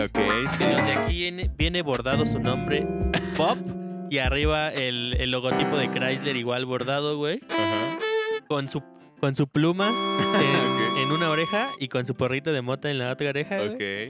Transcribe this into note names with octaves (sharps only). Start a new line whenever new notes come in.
A#3 C#4 G4 A4
C6 D6 D#6 F6 A6 C7
A1 E2
F3 F#3 B3 D4 E4
C#2 G#2 C#4 B6
A#3 G#4 E5
A#1 A2 D3 A#3
F#3 F4
E3 G3
C3 D#3 E3 G3 D5 F#5
E4
A4
G3 E4 C#6